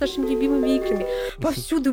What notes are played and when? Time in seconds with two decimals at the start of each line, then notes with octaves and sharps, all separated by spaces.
0.04 F#4
0.23 A4
0.43 F#4
0.63 D#5
0.82 G4
1.02 B4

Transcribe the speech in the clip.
нашими любимыми играми. Повсюду